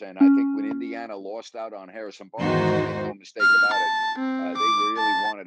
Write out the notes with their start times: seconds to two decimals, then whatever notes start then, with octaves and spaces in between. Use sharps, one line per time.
0.21 C#4
2.39 E2 G#2 D#3 D#4 F#4 C5
3.41 F6
3.73 A5
4.18 C4
4.57 D6
4.97 A5